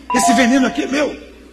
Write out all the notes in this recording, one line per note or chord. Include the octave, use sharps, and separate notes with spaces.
B5
G5
F5
D6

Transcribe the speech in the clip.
Esse veneno aqui é meu.